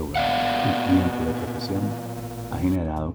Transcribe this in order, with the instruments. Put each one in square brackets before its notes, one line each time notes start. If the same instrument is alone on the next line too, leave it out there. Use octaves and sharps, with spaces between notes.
[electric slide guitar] A#2 B3 D5 F5 F#5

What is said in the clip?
hogar y tiempo de profesión ha generado